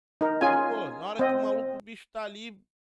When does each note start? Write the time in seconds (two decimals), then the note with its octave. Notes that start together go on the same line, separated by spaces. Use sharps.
0.21 D#4 A#4
0.41 C#4 F4 G#4 G#5
1.19 C4 D#5